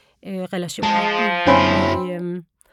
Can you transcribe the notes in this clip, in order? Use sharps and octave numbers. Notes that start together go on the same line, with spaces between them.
F3 G#3 A5
F#2 C4 D4 E4 C#5 G#5 B5 C6